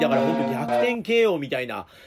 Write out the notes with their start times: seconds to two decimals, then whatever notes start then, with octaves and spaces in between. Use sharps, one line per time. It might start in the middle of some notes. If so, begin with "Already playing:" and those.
Already playing: A#3
0.11 C3
0.68 A#2